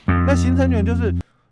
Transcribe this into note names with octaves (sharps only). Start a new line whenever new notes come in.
F2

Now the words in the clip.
那形成权就是